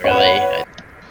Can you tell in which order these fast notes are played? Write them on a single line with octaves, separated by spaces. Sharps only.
C#5 F#5 B4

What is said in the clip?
Really, I